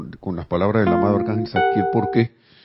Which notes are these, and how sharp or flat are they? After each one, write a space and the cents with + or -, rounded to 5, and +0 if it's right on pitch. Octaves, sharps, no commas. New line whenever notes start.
A3 +0 F4 +0
G4 +0 A#4 -35 F#5 +0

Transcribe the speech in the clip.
con las palabras del amado Arcángel Saquiel, porque